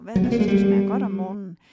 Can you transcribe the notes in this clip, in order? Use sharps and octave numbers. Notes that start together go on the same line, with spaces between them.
F#3
B3
A#3
G#3
G3